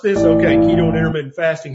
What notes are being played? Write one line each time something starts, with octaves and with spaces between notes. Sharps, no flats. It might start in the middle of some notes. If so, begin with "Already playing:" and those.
A1 D5
G2 E3
A1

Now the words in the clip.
this? Okay, keto and intermittent fasting.